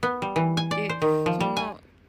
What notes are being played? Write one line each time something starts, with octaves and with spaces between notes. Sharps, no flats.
B3
G3
E3
G#5
D5
C5
D#3
F3
G3
G#5